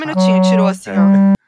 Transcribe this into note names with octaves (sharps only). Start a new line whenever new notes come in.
F#3
G3